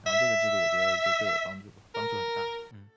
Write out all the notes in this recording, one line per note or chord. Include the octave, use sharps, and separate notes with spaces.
E5
A#4